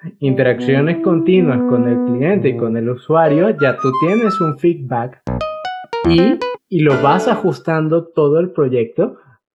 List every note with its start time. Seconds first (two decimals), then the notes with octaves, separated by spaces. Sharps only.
0.25 G3
0.55 B2
0.87 E4
1.37 B3
2.34 A#2
3.24 C#5
3.58 F6
3.77 D#6
3.92 C6
4.06 D6
4.26 E6
5.27 B1
5.41 D#5
5.65 F#5
5.93 A#4
6.05 E2
6.18 C4
6.42 B4
6.90 A3 D4 B4 F6